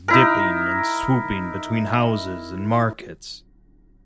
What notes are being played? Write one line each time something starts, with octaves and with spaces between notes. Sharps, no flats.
D#4 E4 A#4